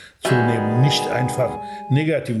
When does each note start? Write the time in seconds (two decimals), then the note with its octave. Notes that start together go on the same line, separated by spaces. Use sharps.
0.25 D#3 G3 G#3 B3 F#4 G#4 E5 G#5